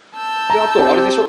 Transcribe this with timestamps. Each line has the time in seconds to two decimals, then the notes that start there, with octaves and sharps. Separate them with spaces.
0.16 A5 E6 G6
0.50 A#5
0.79 C4 G4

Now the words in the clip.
であとあれでしょ？